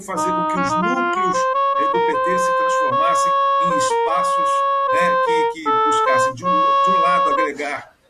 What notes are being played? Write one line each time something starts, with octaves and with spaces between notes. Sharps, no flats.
D#4
C#4
D#4
F4
F4
F#4
C5
C#5
C#5
A#4
C5
C#5
C5
A#4
C#5
C5
A#4
A4
C5
C#5
C#5
C5